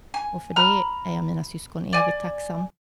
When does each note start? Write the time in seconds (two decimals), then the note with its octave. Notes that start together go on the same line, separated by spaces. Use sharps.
0.14 G#5
0.56 A#5 B5 F6
1.93 D5 G#5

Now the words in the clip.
Och för det är jag mina syskon evigt tacksam.